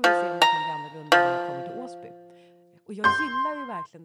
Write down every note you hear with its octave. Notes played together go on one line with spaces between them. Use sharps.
F3
A#5
F3
C6 G6